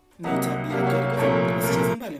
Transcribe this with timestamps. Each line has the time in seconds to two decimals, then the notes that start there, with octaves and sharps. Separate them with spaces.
0.24 C2 C3 F#3 A#3 D#5 F#5
0.70 C2 C3 F#3 A#3 F5
0.78 F#5
0.86 C#5 F5
1.17 C2 A#2 F3 A3 A#4 C#5
1.63 C2 A#2 F3 A3 A#4